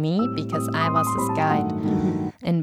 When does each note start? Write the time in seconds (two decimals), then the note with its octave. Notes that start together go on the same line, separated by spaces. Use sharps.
0.19 A2 G3 C4 E6
0.52 A2 G3 C4 D#6
0.81 D#6
0.85 A2 G3 C4 C6
0.96 D#6
1.07 C6
1.17 A2 G3 C4 B5
1.29 A5
1.40 G5
1.50 G2 D#3 F#3 A3 F#5
1.83 G2 D#3 F#3 A3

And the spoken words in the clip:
me because I was his guide in